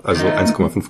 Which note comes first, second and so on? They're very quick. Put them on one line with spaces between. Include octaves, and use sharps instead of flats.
F3 D#3 D#4 B3 A3